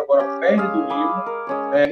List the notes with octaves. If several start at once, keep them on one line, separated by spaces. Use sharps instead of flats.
C#4 G4
G#3 F5
G#5 B5 D6
A#4
G#3 C#4 C#5